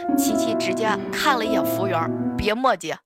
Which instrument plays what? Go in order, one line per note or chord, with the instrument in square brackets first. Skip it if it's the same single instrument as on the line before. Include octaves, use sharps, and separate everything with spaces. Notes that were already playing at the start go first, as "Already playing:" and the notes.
Already playing: [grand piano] F4
[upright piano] C#4
[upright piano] B2 [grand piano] E4
[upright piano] B2
B2
G3
G3
D#4
[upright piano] C4 [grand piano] E4
[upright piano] A#2
A#2
B2
B3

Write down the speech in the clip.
琪琪直接看了一眼服务员，别墨迹。